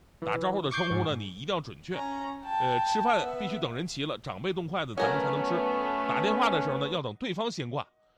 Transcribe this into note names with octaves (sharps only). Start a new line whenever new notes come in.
E3
C#6 D6 G6 C7
G#2
C#4 A#5
G5 A5
B3 E5
F#3 A3 B3 C#4 A#4 F#5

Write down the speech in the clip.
打招呼的称呼呢，你一定要准确。呃，吃饭必须等人齐了，长辈动筷子，咱们才能吃。打电话的时候呢，要等对方先挂。